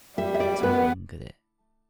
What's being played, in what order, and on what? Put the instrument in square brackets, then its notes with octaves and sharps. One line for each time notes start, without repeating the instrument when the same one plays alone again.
[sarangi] G3 [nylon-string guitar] E5
[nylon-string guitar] E5
D5
[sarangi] B3 [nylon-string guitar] B4